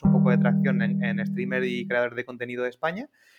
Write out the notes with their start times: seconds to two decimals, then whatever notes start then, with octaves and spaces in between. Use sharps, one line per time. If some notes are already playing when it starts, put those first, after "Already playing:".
0.05 D#3 G3